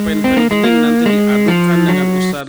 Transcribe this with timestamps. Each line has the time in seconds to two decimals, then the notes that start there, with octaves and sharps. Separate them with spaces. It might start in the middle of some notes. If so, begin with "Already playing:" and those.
Already playing: G#3
0.24 C4
0.37 A#3
0.51 G#3
0.64 A#3
1.06 G#3
1.48 F3
1.88 F#3